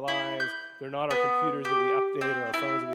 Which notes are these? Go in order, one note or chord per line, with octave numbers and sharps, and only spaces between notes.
E4
G6
B3
G4
C4
E4